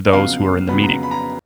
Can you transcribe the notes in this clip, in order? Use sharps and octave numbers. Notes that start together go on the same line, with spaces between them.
D#5
F2 C#3 F#3 B3 F5
F2 C#3 F#3 B3 B5
A#5
B5
A#5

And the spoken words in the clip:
those who were in the meeting.